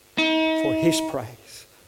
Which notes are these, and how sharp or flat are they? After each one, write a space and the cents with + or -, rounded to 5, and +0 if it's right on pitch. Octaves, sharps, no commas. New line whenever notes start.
D#4 +40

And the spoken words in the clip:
for his praise